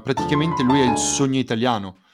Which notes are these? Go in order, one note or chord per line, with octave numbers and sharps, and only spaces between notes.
E2 D3 F3 A5
C6
B5
A5
D2 D3 G#3 G#5